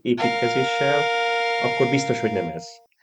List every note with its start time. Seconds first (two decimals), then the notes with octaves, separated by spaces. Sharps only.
0.18 A#4 F5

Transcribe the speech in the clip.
építkezéssel, akkor biztos, hogy nem ez